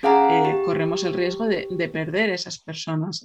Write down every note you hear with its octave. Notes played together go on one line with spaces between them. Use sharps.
C#4 G#4 F5 F#5 G#5 A#5
G4